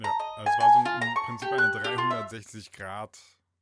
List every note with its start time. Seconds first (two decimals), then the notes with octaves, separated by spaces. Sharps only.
0.04 A#5
0.19 D#5
0.46 G#5
0.60 G#5
0.85 F4
1.02 A#5
1.16 C#6
1.42 G4
1.58 F#6
1.84 G4
1.98 F4
2.11 E5